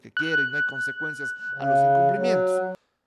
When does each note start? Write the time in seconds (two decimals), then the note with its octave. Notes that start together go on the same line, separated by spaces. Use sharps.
0.17 F#6
1.54 C#3
2.15 F#3